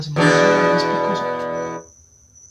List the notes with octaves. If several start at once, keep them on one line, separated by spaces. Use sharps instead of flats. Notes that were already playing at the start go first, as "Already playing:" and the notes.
E2 B2 D4